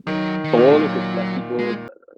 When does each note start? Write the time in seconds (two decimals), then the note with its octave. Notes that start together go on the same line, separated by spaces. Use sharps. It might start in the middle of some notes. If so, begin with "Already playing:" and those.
0.07 D#3 F#3
0.44 D#3
0.57 A#2
0.72 G#3
0.83 F#3
1.59 G#3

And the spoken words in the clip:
todo lo que es plástico